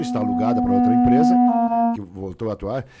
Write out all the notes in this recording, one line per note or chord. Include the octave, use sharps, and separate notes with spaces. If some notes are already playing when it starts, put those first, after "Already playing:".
Already playing: B3
B3
A#3
A#3